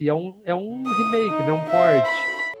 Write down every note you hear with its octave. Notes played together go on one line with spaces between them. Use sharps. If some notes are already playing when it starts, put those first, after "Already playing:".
D#6
D#4
C5 E5
B5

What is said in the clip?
É um, é um remake, né? Um port.